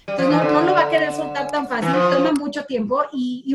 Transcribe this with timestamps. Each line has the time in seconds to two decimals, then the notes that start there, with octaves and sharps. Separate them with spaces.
0.08 G3
0.19 F3
0.30 E3
0.41 D3
1.82 E3
1.93 F3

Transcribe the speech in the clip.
Entonces no, no lo va a querer soltar tan fácil, toma mucho tiempo y, y,